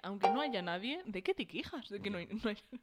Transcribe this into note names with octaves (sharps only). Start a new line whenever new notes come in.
A#4 G5